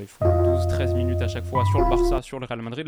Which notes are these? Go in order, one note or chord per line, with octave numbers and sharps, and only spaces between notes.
F2 F4 D#5
G2 B5
D1 F4